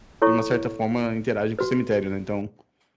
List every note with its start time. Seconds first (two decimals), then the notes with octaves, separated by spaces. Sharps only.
0.22 E4 A4 C#5 C#6
1.59 F#4 B4